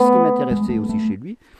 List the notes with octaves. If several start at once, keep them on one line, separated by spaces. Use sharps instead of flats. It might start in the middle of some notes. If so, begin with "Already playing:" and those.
Already playing: A3 B3
G#3
A3
A3